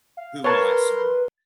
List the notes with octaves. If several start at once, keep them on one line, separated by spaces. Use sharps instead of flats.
F5
A#4 B4 C#5 A5 C6